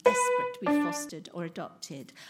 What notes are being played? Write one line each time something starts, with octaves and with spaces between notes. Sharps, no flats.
B4
D4